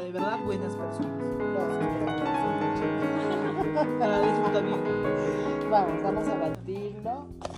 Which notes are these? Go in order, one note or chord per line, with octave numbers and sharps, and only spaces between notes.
C#3 A5
B3
G#3
E3
C#3
B3
G#3
E3
F#5
D#3 G#5
D#3
F#5
C#4 A5
G#5
G#3
D#3 A5
D#3
C#4
G#3
D#3
D#3
B3
G#3
A5
D#3 G#5
D#3
B3
G#3
D#3 C#5
D#3
C#4
G#3
D#3
D#3
C#4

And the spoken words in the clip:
de verdad buenas personas. Gracias por agradecerme, chica. Agradece también. Vamos, vamos a batirlo.